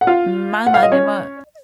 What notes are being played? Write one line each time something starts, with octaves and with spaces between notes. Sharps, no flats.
F#5
F4 F5
F#5
F5
D#5
C#4 C#5